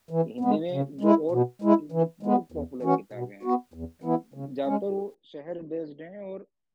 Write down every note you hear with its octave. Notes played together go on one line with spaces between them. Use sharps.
E3
G#3 B3
C#3
G#3 E4
B2
G#3 E4
E3
G#3 B3
E2
E3 C#4 F#4
B2
B3 F#4
E2
E3 B3 E4
C#3
G#3 C#4